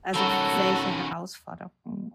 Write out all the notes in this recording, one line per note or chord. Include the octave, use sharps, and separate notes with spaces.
D#3 C#4 F#4 A4 A#5 B5 G7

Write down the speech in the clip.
Also welche Herausforderungen?